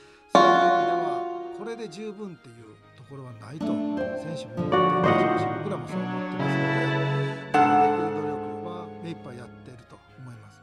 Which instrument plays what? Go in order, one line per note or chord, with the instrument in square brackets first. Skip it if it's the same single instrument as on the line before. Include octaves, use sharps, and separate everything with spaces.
[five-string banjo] F4 F#4
[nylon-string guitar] A3 D4
C5 G5
D3 F3
[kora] F#4 D5
[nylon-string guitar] A2 D#3 F4 [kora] C5 D#5 F#5
[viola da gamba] F#3 [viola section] D4 C#5
[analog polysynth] C#3 [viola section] A3 B4 A5 [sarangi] E4
[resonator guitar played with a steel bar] G#2 D4 A4 F#5